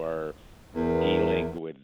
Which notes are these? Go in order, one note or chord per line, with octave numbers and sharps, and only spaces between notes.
E2 B3 A#4